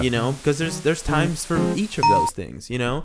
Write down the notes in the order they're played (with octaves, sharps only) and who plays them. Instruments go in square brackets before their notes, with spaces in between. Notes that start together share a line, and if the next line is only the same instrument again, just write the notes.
[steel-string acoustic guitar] C3
D#3 F#3
D3
F3 G#3 C4
[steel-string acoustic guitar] D3 [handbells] A#5